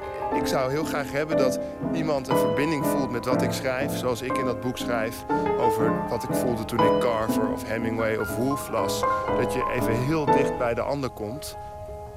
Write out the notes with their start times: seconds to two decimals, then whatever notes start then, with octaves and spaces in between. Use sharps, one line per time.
0.22 G#5
0.32 D3 A3 C4 A4 A5
0.81 D3 A3 C4
1.31 C3 E3 G#3 B3 D4 D5
1.81 C3 E3 G#3 B3
2.31 E3 G#3 D4 B4 B5
2.80 E3 G#3 D4
3.30 A2 F3 B3 D4
3.80 A2 F3 B3 D4
4.29 D3 G#3 C4 C5 C6
4.79 D3 G#3 C4
5.29 D3 F3 G#3 D4 A4 A5
5.46 G#4 G#5
5.63 A4 A5
5.79 D3 F3 G#3 D4
6.29 E3 G#3 D4
6.79 E3 G#3 D4 B4 B5
7.28 B2 A3 C4
7.78 B2 A3 C4
8.28 A2 G#3 D4
8.78 A2 G#3 D4 B4 B5
9.03 C5 C6
9.28 A2 G#3 D4 B4 B5
9.77 A2 G#3 D4
10.27 E3 B3 D4 A4 A5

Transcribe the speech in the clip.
ik zou heel graag hebben dat iemand een verbinding voelt met wat ik schrijf. Zoals ik in dat boek schrijf over wat ik voelde toen ik Carver of Hemingway of Woolf las. Dat je even heel dicht bij de ander komt.